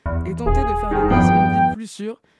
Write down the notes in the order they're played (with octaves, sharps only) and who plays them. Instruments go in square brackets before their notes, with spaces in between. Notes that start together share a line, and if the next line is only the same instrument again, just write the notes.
[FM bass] E2
[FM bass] D#1 [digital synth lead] G#4
[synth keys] F2 D#3 D#4
[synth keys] E2 G2 B3 [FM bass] F3 [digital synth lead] G5